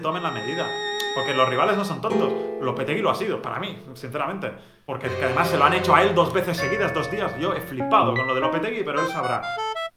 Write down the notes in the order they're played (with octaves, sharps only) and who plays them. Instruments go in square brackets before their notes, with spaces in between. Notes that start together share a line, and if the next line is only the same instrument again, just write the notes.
[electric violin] G#4 A#6
[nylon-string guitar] A3 F4 G4 G#4 A#4 B4
[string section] F#2 F#4 G4 C5 D#5
[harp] F1 F5 C#6 [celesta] C#5 [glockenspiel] A6 C#7
[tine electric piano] C#4
A#2
B6
D#4
[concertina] C5
G5
F#5
F5
A4
E5